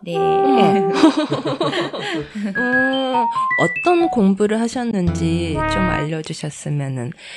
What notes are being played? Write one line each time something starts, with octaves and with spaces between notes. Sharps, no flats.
G4
G#6
G#6
G7
A#5
C6
B6
E7
F#5
F2 E3
D1 D#4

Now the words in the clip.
네. 음, 어떤 공부를 하셨는지 좀 알려주셨으면은